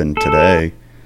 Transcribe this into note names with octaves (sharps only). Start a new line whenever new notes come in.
A4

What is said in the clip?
And today,